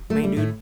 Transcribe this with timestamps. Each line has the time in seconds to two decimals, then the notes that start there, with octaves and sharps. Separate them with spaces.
0.10 A3
0.24 G3
0.36 A2 A3